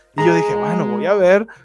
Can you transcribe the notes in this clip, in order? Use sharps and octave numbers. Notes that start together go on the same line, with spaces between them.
G#3 A#5